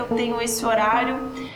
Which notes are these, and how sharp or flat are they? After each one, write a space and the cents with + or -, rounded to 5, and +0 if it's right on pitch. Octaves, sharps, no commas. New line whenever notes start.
A#3 +0 A4 +0
C4 +0 A#4 -30 D#6 +20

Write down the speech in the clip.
eu tenho esse horário.